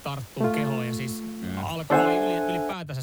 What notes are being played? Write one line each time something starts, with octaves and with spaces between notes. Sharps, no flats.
A3 F4
D4 A4 C5 E5 F#5 G#5